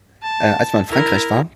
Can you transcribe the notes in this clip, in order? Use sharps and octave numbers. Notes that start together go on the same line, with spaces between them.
A5
E4 A#4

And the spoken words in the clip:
äh, als man in Frankreich war,